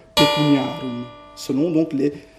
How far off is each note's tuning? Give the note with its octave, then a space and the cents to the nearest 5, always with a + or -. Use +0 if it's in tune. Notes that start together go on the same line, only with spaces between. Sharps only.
D4 +0 A#4 +45